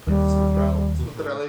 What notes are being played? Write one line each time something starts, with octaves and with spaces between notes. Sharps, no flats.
D#2 G3